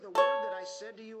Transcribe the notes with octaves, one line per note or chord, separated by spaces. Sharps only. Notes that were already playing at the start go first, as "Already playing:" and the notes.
A4 C#5